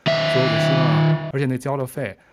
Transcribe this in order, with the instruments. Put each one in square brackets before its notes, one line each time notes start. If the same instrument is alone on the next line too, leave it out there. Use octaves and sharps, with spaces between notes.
[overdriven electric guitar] D#3 E5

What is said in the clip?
所以我就希望，而且那交了费，